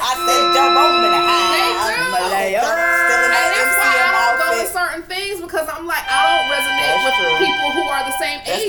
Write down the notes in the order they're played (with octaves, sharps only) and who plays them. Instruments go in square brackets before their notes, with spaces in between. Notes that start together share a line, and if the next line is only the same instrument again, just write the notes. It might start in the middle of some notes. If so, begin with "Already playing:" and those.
[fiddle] F4 E6
[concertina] C5 F5
[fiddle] G5 B5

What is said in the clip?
I said Jerome in the house. They do. Malaya. Still in that and that's why MCM I don't go to certain things because I'm like I don't resonate That's with true. people who are the same That's age.